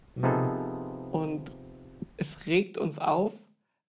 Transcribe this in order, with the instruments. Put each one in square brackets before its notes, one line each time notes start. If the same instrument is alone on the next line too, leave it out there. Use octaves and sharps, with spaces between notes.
[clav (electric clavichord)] C3 F3 B3 D#4 G#4 A4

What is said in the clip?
Mhm. Und es regt uns auf,